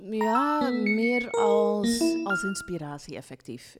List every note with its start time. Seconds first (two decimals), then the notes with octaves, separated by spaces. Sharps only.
0.21 A#5
0.35 E6
0.61 B3
0.86 C#7
1.34 A#4
1.84 A#3
2.01 E4
2.30 F6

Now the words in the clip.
Ja, meer als, als inspiratie effectief.